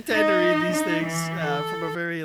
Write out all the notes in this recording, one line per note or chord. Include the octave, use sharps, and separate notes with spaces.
D#4 D#5
D#4
E3
A4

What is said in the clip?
tend to read these things uh, from a very